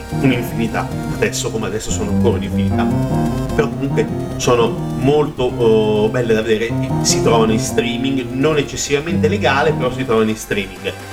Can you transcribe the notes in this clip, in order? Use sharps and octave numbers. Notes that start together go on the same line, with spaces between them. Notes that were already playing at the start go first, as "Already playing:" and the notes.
A#2 D#3
C3 F3
A#2 D#3
C3
A#2 D#3
D#3
C3
F2
G2
F2
G2
A#2
C3
A#2 D#3
C3
A#2
C3
A#2 D#3
C3 F3
C3
A#2
C3 F3
A#2 D#3
C3
C3
A#2 D#3
C3 F3
A#2 D#3
C3
A#2
G2
A#2 D#3
C3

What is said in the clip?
un'infinità, adesso come adesso sono ancora un'infinità, però comunque sono molto oh, belle da vedere, si trovano in streaming, non eccessivamente legale, però si trovano in streaming.